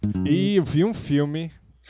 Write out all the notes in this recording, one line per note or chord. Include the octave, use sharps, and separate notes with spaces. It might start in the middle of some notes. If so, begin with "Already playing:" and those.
G#2
F#2
C#3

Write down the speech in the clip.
E eu vi um filme